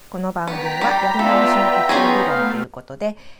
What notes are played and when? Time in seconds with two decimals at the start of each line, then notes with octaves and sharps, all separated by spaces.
0.47 B3 G5 A#5 B6
0.81 G3
1.19 B3 F4 A4 D5 E5
1.89 B3 C#4 D#4 F4 G#4
2.30 A3 F5